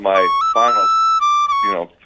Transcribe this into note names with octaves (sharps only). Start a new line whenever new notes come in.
D6
C#6
E6
D6
E6
D6
D6
C#6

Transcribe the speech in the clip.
my finals, you know,